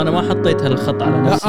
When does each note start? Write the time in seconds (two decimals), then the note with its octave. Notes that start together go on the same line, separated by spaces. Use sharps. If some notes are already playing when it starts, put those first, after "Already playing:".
Already playing: G#2 F#3 C#4
0.12 G#2
0.41 F#3 C#4
0.71 G#2
1.00 D#3 A#3